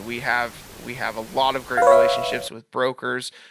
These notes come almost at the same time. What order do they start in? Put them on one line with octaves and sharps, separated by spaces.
F5 B4 C#5 E5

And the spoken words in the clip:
We have we have a lot of great relationships with brokers,